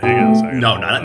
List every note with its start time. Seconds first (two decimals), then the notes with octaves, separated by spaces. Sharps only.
0.03 B2 G5
0.19 A3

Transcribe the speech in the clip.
Hang on a second. No, not- on.